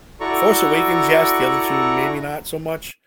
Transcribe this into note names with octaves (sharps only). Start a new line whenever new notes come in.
E4 F#4 A4 D5 A#5 C#6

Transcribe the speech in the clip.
Force Awakens, yes. The other two, maybe not so much.